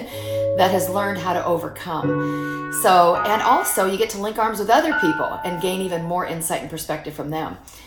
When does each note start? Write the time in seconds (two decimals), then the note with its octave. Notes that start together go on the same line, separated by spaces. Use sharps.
0.09 G#2 C#5 C#6
2.02 D3 F#4 B4
3.13 G#3 G#5 A#5 D#6
4.92 A5 F6 F#6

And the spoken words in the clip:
that has learned how to overcome. So, and also you get to link arms with other people and gain even more insight and perspective from them.